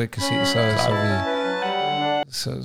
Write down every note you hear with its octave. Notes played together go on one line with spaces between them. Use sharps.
C#4 B5
F#3
E4
B2
E4 A5
C#4
B4
F#3
G3 F#5
D3
D4